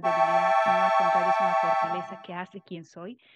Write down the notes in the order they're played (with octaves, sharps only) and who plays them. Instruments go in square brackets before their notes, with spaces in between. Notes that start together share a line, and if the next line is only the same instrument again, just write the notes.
[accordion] E5 G5 A5 C#6